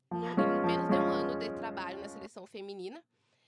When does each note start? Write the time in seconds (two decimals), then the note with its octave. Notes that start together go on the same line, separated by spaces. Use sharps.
0.11 F3
0.37 G#3 C#4 F4
0.64 F3
0.89 G#3 C#4 F4